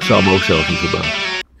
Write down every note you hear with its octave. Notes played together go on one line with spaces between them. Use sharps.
F#3
G3
A3
A3
G3
G3
A3
G3
F#3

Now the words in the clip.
Zou me ook zelfs niet verbazen.